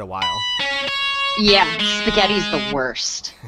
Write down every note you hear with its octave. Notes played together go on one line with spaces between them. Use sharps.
B5
C#4
C#5
A3
G#3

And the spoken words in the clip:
a while. Yeah, spaghetti's the worst.